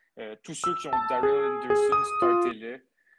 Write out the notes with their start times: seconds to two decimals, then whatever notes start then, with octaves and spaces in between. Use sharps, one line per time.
0.64 E6
0.93 A5
1.23 G#4
1.70 G#4
1.92 D#6
2.22 F4